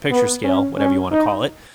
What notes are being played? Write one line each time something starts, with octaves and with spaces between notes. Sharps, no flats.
B3
C#4
C#4
D#4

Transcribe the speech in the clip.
picture scale, whatever you want to call it,